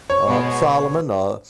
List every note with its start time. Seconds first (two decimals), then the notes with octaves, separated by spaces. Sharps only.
0.10 C#5
0.26 B2 G#3 B3